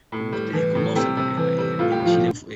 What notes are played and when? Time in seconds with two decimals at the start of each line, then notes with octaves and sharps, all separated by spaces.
0.12 A2
0.33 G3
0.53 E3
0.75 A2
0.96 C3 G3 G4
1.17 C3
1.37 E3
1.58 G3
1.79 A2 F4
1.92 G4
2.00 A2
2.05 F3 F4